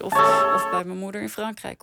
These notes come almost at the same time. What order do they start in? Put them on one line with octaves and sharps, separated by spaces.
A5 C#5 A4